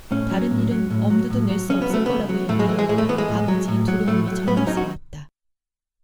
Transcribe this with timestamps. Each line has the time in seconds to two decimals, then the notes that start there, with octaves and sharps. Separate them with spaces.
0.11 A2 C#4
0.31 F#3
0.51 A2
0.71 F#3
0.90 A2
1.10 F#3
1.30 A2
1.50 F#3
1.70 C#3 C#4
1.82 B3
1.90 F#3 A3
2.06 C#3 B3
2.29 F#3
2.49 A2 A3
2.59 G#3
2.69 E3 A3
2.79 G#3
2.89 A2 G#3
2.98 A3
3.09 E3 B3
3.18 G#3
3.28 A2
3.48 F#3
3.68 A2
3.88 F#3
4.07 A2 A3
4.27 F#3
4.47 A2 B3
4.57 C#4
4.67 F#3 D#4
4.77 F#4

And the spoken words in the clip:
다른 일은 엄두도 낼 수 없을 거라고 여기는 아버지의 두려움이 절망스러웠다.